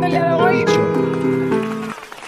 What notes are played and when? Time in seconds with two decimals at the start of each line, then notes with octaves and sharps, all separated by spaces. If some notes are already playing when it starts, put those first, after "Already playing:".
Already playing: C3 E3
0.12 C3
0.39 G#3 A#4
0.67 E3 G#4
0.95 C3
1.23 C3
1.51 A3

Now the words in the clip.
del Te día de hemos hoy. dicho.